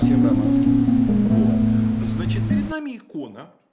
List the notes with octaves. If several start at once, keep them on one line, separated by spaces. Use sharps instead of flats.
A#2 B3 C#4
C4 D4
A#2
B3 C#4
A#2 B3 C#4
A#3 C4
A#2
G#3 A#3
A#3
A2 A3 B3
A2
A2
A2
G#3